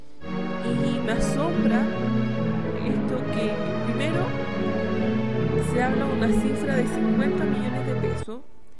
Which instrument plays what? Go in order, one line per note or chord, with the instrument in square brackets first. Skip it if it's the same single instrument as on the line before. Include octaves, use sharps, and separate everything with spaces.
[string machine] D#2 D#3 F#3 C#5
D#2 C#3 F#3
D#2 D#3 G#3 D#5
A2 F#3 A3 C#5
B2 A3
G#2 E3 A3
D#2 C#3 G#3
A2 E3 G#3 D#5
B2 A3
F#2 C#3 G#3 C#5
G#2 F#3 A3
B2 A3 A4
E2 D#3 F#3
G#2 E3 A3 G#4
A2 G#3
A2 E3 A3 F#4
F#2 C#3 G#3
B2 G#3 A4
E2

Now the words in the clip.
y me asombra esto que primero se habla de una cifra de 50 millones de pesos